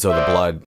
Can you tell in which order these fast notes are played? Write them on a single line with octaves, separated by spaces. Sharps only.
E5 C5 D5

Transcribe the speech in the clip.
so the blood